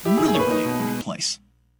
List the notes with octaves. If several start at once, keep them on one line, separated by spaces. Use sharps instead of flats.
E4 G4
G#4
D#3
G#4
A#3 B4 C#5
D#4
B2
G#3